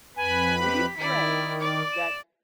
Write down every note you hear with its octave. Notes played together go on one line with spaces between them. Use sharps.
F2 B4 G#5 B5
G4 B6
D#3 E4 D5
D5 D6
E7